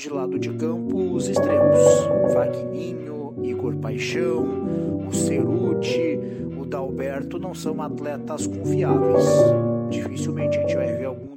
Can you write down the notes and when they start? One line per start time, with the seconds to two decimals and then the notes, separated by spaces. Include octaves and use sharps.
0.10 C#3 F#3
0.35 A#2
0.60 A#3
0.86 F#2
1.11 C#3 G3 B3
1.36 G2 C#5
1.49 D5
1.61 D3 A#3 C#5
1.73 B4
1.86 E2 C#5
1.99 D5
2.11 B2 G3 C#5
2.24 C#5
2.36 B2 C#5
2.62 F#3 A#3
2.87 B2
3.11 A#3
3.36 G2 F#4
3.62 D3 A#3
3.87 B2
4.12 F#3 A#3
4.37 F#2 G4
4.62 E3 G3
4.87 G2
5.13 E3 G3 B3
5.38 A#2 G4
5.63 G3 A#3 A#4
5.87 B2 B4
6.13 G3 A#3
6.38 E2
6.63 B2 F#3
6.88 E2 A#4
7.13 C#3 E3 B3
7.38 E2
7.64 C#3 G3 A#3
7.88 B2 F#4
8.13 A#3
8.39 G2
8.64 D3 F#3
8.89 F#2 G4
9.02 B4
9.13 D3 A#3 C#5
9.27 D5
9.39 A#2 C#5
9.65 A#3
9.89 G2
10.14 D3 A#3
10.39 G2 D5
10.64 E3 A#3 C#5
10.89 B2